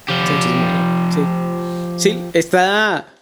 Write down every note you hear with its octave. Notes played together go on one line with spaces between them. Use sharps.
F3 G4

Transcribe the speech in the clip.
Sí. muchísimo dinero. Sí. Sí, está.